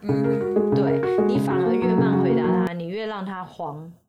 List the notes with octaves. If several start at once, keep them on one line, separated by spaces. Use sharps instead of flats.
C#3
A#4
F#4
G#3
C#3
A#4
F#4
G#3
C#3
F#4
A#3
F#3
C#3
F#4
A#3
F#3